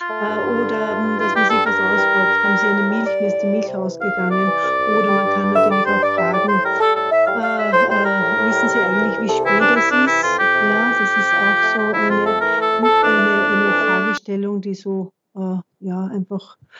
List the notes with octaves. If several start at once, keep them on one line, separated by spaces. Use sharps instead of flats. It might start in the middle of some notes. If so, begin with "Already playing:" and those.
Already playing: F4
A3
G2
G2
D3
A3
G2
G2
E3 F4
G3 G4
G2 A4
G2 A#4
E3
G3
G2
G2
G3
A2
A2
G3
G3 D5
A2
A2
G3
C3
E3
C2 F5
C2
C3 D5
E3
C2
C2
D3
G3
G2
G2
D3 E5
G3 D5
G2 C5
G2 D5
G3 E5
A2 D5
A2 C5
G3 A#4
G3 A4
A2 A4
A2 E5
G3 F5
G3 F5
A2 E5
A2 C5
G3 C5
G3 A#4
A2
A2
G3
C3
E3
C2
C2
C3 A4
E3 E4
C2 D4
C2 E4
C3 D4
E3 E4
F2 F4
F2 G4
C3
E3
F2
F2
C3
F3
F2
A3
C3 G4
F3 E4
F2 F4
A3 A4
E3 A#4
A3 A4
F2
A4
F2
E3 D4
A3
F2
F2
E3
A3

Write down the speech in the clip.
äh, oder ähm, dass man sich was ausborgt, haben sie eine Milch, mir ist die Milch ausgegangen, oder man kann natürlich auch fragen, äh, äh, wissen Sie eigentlich, wie spät es ist? Ja, das ist auch so eine, eine, eine Fragestellung, die so äh, ja einfach